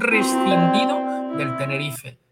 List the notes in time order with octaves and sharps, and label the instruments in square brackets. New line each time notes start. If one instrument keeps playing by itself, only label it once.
[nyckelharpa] C4 [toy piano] E4
[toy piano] F#4
E4
F#4
D5
[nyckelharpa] E4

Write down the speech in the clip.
rescindido del Tenerife.